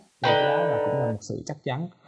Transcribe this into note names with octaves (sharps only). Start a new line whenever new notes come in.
D3 D#4 B4 G5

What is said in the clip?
Thì cái đó là cũng là một sự chắc chắn.